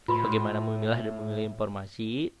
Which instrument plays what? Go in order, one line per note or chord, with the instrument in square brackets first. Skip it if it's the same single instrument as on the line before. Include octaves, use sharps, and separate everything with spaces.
[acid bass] A2 [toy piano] F4 B4 C6